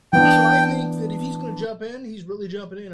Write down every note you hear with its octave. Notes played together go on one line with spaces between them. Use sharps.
E3 B3 D4 G5